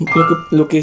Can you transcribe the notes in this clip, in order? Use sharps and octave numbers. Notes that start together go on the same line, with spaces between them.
D6 E6 F6 C7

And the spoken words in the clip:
lo que, lo que